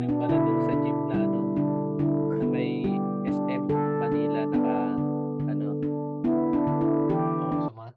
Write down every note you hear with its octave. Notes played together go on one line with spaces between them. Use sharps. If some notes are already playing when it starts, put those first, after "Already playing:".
Already playing: B2 B3
D4
D3 E4
D4
G3 E4
D3 D4
D3 E4
B3
G3 G4
D4
D3 A4
D4
B3 D4
D3
D3
D4
B3 E4
D4
D3
E4
E3 G4
D4